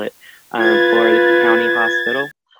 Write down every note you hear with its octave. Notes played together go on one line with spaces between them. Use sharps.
F4 B4 G#6 A6